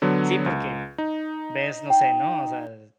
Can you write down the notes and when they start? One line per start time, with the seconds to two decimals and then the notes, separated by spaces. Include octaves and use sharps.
0.02 D3 F#3 B3
0.46 C#2
0.98 D#4
1.90 G5